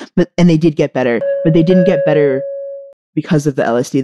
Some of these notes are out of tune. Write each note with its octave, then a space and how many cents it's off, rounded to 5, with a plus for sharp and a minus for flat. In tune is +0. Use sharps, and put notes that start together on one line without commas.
C#5 +5
C#5 +0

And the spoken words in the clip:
But and they did get better, but they didn't get better because of the LSD.